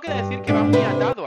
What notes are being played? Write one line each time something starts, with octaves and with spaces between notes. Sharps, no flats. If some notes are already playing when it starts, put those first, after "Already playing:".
G2
G#2 D4
C3 E4 B4 C5